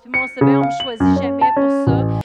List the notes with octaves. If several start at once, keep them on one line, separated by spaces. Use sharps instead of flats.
C#7
C#3
F5
F#7
F#2
C#4
A5
C#4
A1